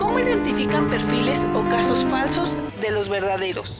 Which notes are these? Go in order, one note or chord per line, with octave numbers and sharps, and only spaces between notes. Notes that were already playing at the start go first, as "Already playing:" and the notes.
Already playing: D#3 G#3 F4
D4
D4
G#3
D3
G#3
D3
F4
G3
F4
C4
D#4
D3
D3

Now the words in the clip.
¿Cómo identifican perfiles o casos falsos de los verdaderos?